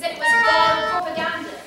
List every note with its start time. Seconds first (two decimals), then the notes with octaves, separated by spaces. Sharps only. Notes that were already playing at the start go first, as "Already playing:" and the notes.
0.22 A#5
0.33 A#4
0.43 A4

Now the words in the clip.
said it was vile propaganda.